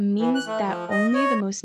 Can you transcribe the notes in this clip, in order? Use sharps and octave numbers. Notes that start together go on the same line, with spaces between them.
E3
F#6
A3
F3
D#5
C#5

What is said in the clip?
means that only the most